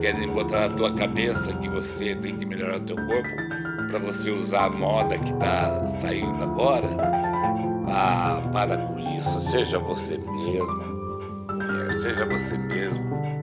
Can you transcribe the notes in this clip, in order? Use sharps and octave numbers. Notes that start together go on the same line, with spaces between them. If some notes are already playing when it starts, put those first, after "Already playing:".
Already playing: E2
D2
F3
A2 E6
A2
C2
C2
F2 F6
G3
G3
G3
A2
G3
A2
A2
D2 G6
A6
D2
B6
E3 A6
G6
E3
F6
A2 F6
G3
A2
G3
D2 C6
D3
E2 G5
B2
F2 F5
E5
F2 E5
C2
E3
D2
F3
E3
F2
E5
F3 F5
G5
F3 A5
B5
A2 G5
F3
C2
B2
E2 F5
B2
F3
F3
D3 G5
F2 G5
E2 A5
E2
G3
G2
G3 B5
F2
C6
G3 D6
G2
G3
G3
G3 E6
G6
G2 F6
E2 A6
G3
A6
C2 B6
C2
G3 B6
B2
D3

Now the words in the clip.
querem botar na tua cabeça que você tem que melhorar o teu corpo para você usar a moda que está saindo agora. Ah, para com isso, seja você mesma, mulher, seja você mesmo,